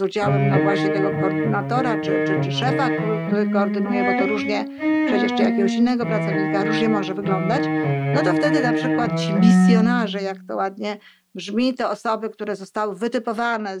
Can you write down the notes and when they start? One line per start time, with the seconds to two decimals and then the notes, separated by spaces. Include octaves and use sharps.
0.23 C#3
0.54 D#3
1.15 D#3
1.44 C#3
1.75 D#3
2.05 D#3
2.36 C#3
2.66 D#3
2.97 E3
3.27 G#3
3.88 B3
4.18 C#4
4.79 D#4
5.10 B3
5.40 A#3
6.02 E3
6.32 D#3
6.62 D#3
7.23 E3
7.53 D#3
7.84 C#3
8.14 D#3
9.06 E3
9.36 F#3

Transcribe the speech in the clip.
udziałem no właśnie tego koordynatora czy, czy, czy szefa, który, koordynuje, bo to różnie przecież czy jakiegoś innego pracownika różnie może wyglądać, no to wtedy na przykład ci misjonarze, jak to ładnie brzmi, te osoby, które zostały wytypowane